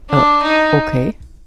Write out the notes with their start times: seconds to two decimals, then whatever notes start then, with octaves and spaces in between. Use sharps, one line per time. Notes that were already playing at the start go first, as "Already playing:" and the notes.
0.10 D4
0.42 D#4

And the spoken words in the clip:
Äh, okay,